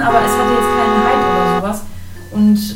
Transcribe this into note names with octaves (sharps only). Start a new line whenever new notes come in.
B3 F#4 G#4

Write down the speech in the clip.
aber es hatte jetzt keinen Hype oder sowas und